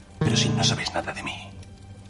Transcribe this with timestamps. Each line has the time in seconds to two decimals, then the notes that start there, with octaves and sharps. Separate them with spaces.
0.21 D#3
0.25 A#2
0.29 G#3
0.33 D3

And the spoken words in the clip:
Pero si no sabes nada de mí,